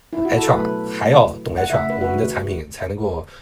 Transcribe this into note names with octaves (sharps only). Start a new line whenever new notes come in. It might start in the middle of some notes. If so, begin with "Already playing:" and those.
E4
F#4
A4
B2 F#3 A3 B4
F#5
C#3 A3 E5
B4
F#4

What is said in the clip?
HR 还要懂 HR，我们的产品才能够